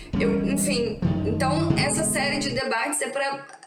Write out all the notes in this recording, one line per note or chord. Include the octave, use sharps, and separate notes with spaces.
E1 G3 C#4
F#2 D#3 F3
B2 D3 G#3